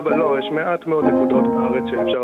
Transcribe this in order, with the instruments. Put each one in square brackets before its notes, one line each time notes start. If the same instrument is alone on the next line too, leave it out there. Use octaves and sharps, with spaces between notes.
[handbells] A#3 C#4 G#4 D#5 G#5
[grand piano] C4 [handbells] F4 C5 D#5 G#5
[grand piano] A#3
[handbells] F4 C5 D#5 G#5